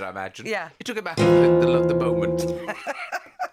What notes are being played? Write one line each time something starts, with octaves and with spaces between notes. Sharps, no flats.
D#2 E3 F3